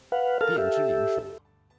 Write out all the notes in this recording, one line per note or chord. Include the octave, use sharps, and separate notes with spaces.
B4 F5 F#5
A4 A#4 F5 A5 F6
G4 A4 E5